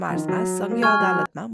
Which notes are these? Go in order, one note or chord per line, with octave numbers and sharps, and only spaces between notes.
F3
D#3
F#3
A#3
G#3 G#5 C#6 F6 G#6
F#3